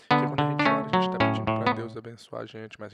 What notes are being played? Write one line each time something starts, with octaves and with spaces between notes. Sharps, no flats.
D3 B3
D3
D4
A3 C#4
F#3
A2 C#4
A2
B3